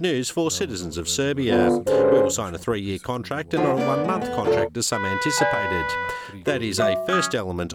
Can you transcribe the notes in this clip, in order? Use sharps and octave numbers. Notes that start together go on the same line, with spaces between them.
D3 B3 F4
D3 C#4 G4 G#4 B4 C5
F#2 D3 F3 F#4
A#3 B3 D4 E4 D5
G#3 A3
B3
E2 G2 C3 F4 A4 C#5
B4
D5 G#5 A#5
F#4
F#4 E5 D6
C#4 C#6 D#6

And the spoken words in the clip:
news for citizens of Serbia. We will sign a three year contract and not a one month contract as some anticipated. That is a first element